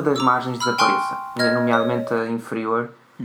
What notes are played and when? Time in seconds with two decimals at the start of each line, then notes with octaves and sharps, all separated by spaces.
0.16 A#5 D6 E6
0.60 B5 E6 F6
0.78 G5 G#5 C6 C#6 F6 F#6
1.39 D#5 F6 G#6
1.73 C#5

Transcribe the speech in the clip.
das margens desapareça, nomeadamente a inferior,